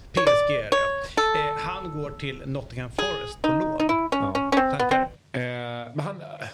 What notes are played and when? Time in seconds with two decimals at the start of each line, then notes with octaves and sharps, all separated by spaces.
0.17 C#5
0.27 D5
0.72 C#5
1.17 A4
2.98 G#4
3.44 D#4
3.80 D#4
3.89 E4
4.12 C#4
4.35 C#4
4.52 C#4
4.57 C4
4.79 B3
4.91 C4